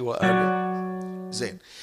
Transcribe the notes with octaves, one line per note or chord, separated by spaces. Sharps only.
F#3 F#4 C#5 D5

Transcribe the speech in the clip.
وآله. زين.